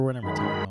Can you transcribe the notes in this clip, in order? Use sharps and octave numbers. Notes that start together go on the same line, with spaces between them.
F#2 D#3 G#3 B5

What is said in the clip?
winning retirement